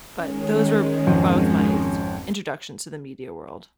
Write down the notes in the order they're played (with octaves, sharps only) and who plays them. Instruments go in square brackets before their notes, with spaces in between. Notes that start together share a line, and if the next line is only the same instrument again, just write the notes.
[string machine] D#3 G#3 [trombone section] C#4
[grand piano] G#1 F2